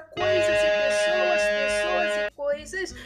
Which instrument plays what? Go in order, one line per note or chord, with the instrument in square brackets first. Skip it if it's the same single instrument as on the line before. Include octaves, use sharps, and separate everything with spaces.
[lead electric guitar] G#4 D#5